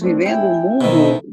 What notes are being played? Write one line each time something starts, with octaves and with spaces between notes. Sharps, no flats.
A3 C4 D4
E4 G#4 G5
B2 D#3 E4 C5 E5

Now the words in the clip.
vivendo um mundo